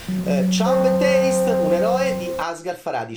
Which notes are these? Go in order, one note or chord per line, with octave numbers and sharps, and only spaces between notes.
F#3
C4